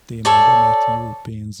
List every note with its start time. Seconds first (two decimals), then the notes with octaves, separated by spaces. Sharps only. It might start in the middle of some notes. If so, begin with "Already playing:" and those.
0.25 A4 C#5 D5